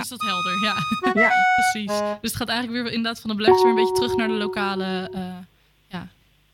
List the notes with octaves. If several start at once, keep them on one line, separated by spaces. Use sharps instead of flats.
D#6
F#4
E5
F#5
G#3
F#4 A#5